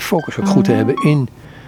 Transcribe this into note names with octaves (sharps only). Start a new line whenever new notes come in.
G6
G3
C4
C#6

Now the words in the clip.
focus ook goed te hebben in